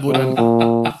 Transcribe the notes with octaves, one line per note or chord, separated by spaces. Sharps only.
C3
A#2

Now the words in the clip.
Wo dann